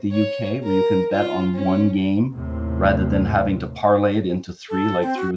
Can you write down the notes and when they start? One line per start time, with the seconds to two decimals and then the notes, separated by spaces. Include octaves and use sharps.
0.11 C#5
0.63 A#4
1.12 F4
1.54 C#4
2.33 D#2 A2 C3
4.69 A4
5.02 C4
5.17 F#4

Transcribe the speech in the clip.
the UK, where you can bet on one game rather than having to parlay it into three, like through